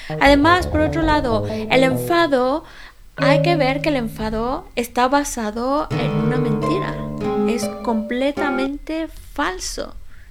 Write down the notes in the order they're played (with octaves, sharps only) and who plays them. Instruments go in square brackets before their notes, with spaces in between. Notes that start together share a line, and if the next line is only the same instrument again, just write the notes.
[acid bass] D#3
G#1
G#2
D2
F2
D3
F#1
D#4
G#2
A3
E3
B2
[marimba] D#3 C#4 C#5 D5
[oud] D3 D#3 B3
D2 C5
G#3 C4
D5
C#4 F4 G4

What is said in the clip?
Además, por otro lado, el enfado, hay que ver que el enfado está basado en una mentira. Es completamente falso.